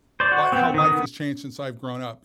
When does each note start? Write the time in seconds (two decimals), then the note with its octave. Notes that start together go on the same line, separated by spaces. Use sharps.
0.20 C5 D5
0.32 F#4
0.52 B3 C4
0.74 D#3 D#6
0.90 B3